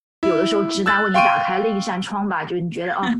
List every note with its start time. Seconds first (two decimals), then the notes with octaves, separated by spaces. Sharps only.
0.23 E4
0.86 E6 F#6 A6
1.14 F5 G5 C6 C#6 D7 D#7